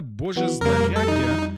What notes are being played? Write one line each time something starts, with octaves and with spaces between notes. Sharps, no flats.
E3 B3 F#4
F2 G3 A#3 A#4
A4
D#4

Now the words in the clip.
Боже знаряддя